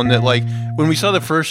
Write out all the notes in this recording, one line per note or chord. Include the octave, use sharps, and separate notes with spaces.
A#2